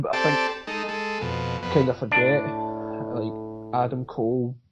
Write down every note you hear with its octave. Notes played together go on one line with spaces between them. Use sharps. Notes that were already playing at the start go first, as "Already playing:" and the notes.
C4 G4 A4 D5 A5
G#3 D#4 A4
G#3 A4
F2 B2
F2 B3
A2 D4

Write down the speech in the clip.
But I think kind of forget like Adam Cole